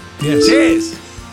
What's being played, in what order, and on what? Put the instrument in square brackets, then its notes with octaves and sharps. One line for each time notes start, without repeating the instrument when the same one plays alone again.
[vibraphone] D4
A4
E4